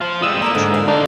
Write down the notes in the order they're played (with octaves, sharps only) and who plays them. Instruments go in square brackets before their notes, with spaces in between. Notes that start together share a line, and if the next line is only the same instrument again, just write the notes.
[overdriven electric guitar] F4 C5
[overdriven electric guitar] G3 G#3 [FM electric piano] D#6 E6
[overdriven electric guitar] A#3 [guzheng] A4 D5 B5
[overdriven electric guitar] G#2 [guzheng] D3
[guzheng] A#4 D5 F5
[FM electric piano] D4 [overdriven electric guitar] D#4 F4